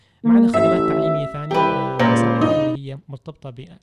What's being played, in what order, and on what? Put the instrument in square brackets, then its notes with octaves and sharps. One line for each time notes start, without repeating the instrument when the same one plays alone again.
[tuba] A#3
[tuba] A1 [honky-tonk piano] E5
[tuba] C2 [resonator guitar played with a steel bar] G4 B4
[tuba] C#2 [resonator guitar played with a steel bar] A#2 [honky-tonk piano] C5
[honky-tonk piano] D#4